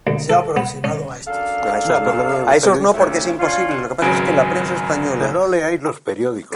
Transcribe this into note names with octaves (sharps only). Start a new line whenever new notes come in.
D2
A4
B3
C#4
F#2 D4 A4 F5
D2 A#2 C#3 A3 E5
C#4 D4 F4
G#1 C#3 F#3 B4 G#5 D7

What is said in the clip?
se ha aproximado a estos. No, a esos No, a esos no porque es imposible. Lo que pasa es que la prensa española, pero no leáis los periódicos.